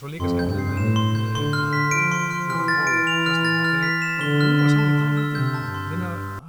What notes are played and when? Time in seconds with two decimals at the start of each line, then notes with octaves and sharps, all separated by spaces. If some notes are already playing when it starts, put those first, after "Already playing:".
0.20 F2 C6
0.39 G6
0.49 G2
0.59 C7
0.77 A2 E7
0.96 C6
1.15 G6
1.34 D3 C6
1.53 F6
1.73 B6
1.91 F3 D7
2.12 C6
2.31 F6
2.49 E3 F6
2.68 A6
2.78 E3
2.87 D7
3.07 F7
3.26 F6
3.45 A6
3.64 F6
3.83 B6
4.02 E7
4.21 D3 G7
4.41 F6
4.59 B6
4.78 A5
4.98 C6
5.17 E6
5.35 C3 G6
5.54 A5
5.64 G2
5.74 C6